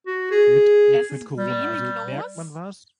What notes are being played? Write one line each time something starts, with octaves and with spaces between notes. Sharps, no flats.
F#4
G#4
G3